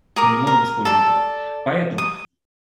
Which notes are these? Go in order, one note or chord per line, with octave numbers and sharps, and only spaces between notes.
G#4 A#4 D6
A#4
A4 D5
D#6